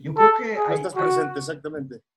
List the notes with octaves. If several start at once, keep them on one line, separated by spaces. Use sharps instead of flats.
A4
G#4
F#4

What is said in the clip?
Yo creo que... no estás presente, exactamente.